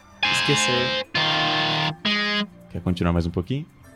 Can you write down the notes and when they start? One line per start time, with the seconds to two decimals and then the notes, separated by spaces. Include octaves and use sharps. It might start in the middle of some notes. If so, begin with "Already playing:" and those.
0.23 C5 G#5
1.15 D#3 F4
2.05 G#3